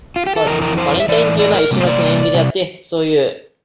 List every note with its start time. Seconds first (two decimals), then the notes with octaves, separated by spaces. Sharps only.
0.16 F4
0.27 G4
0.36 A4
0.46 F2 E3 A#4
0.62 A#4
0.78 C5
1.00 E5
1.08 A2 E3 A3 D5
1.39 D5
1.55 A#4
1.71 C3 G3 A#3
1.80 C5
1.87 D5
2.34 C3 G3